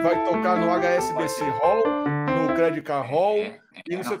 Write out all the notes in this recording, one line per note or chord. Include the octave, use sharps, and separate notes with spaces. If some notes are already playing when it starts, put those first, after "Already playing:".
Already playing: E4
A4
A3
E4
G4
A4
C5
A4
C5
D4
D3
C4
E4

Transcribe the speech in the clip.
vai tocar no HSBC Hall, no Credit Card Hall é, é, e não, sei o